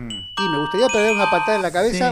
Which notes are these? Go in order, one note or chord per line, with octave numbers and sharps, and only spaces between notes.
F#7
A#5 D6 G6 F#7
F#7
D#7
D7
D#7
A5 C6 D#6 G6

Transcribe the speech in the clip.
y me gustaría perder una patada en la cabeza.